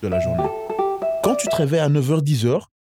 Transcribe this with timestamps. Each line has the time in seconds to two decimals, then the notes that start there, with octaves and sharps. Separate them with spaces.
0.12 E5
0.38 G4
0.44 A4
0.70 A4
0.79 G4
1.02 E5
1.23 D5
1.47 E5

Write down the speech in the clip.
de la mmh. journée quand tu te réveilles à 9h, 10h,